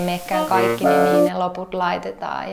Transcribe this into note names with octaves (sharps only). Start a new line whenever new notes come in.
D#4
A#2
D3 C#4 D#5 F5
D4 F4 D5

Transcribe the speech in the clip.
menekään kaikki, niin mihin ne loput laitetaan.